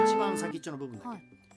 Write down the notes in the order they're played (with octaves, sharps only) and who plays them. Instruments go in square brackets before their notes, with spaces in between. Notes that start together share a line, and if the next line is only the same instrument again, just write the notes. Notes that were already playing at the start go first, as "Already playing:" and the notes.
Already playing: [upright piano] G#3 [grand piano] A4